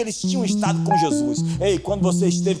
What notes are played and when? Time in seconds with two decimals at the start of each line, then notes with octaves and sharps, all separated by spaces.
0.24 F#3
0.50 G#3
0.66 E3
0.91 G#5
1.11 D4
1.37 E3
1.55 C2
1.88 C#2
2.01 F3